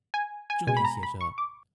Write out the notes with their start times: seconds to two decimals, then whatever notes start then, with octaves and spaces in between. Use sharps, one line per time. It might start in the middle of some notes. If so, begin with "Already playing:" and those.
0.14 G#5
0.50 G#5
0.67 B2 G#3 G#5
0.77 B5
0.85 A#5
1.03 B5
1.21 C#6
1.38 D6